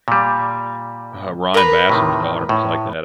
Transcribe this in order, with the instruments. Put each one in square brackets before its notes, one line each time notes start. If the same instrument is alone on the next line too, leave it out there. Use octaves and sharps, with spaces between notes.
[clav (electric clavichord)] A#2 G3
[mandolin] A#4 B4
[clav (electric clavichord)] A2 C3 D#3
A2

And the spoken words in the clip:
Uh, Ryan Bassam's daughter was like that.